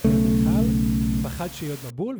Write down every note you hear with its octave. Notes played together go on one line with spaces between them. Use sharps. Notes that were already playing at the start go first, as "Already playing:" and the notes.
B1 C#3 A3